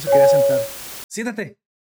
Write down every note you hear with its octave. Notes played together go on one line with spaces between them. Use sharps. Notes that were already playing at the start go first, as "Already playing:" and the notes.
C#5
G#5
C#5